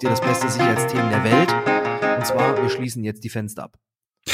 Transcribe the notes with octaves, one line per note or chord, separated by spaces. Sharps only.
C3 C5
F3 C4 F4
C3
F3 C4 F4
C3 A#4
F3 C4 F4
C3
F3 C4 F4
A#2 G#4
G#3 C4 D#4 G#4
A#2
G#3 C4 D#4
A#2
C5
G#3 C4 D#4 A#4
G#4
A#2 G4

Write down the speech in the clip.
dir das beste Sicherheitsthemen der Welt. Und zwar, wir schließen jetzt die Fenster ab.